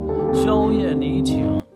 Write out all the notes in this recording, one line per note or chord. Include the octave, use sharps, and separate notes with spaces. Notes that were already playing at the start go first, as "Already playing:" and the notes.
Already playing: D#2 G3 A#3
D3 A4
G4
C4 A4
D#2
A3
D3
C4
G1 D#4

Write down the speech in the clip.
宵夜你请